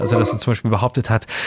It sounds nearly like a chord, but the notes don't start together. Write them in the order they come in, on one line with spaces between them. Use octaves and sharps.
B4 F4 C5 D#4 D5